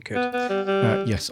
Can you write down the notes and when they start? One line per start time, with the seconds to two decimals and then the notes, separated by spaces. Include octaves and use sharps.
0.15 B3
0.33 B3
0.49 G3
0.67 G3